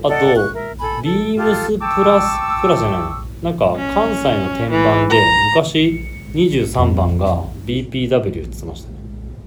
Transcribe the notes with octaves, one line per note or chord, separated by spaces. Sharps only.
A4 D5 D#5 F#5
C#6 F#6
A#4 E5
A4 G#5 B5
A4
F4 G4 A4
G5 A5 C#6 D6 E6
C#4
E3
A#5
C#7
F2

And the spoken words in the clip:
あとビームスプラスプラスじゃない。なんか関西の天板で昔 23番が BPW って言ってましたね。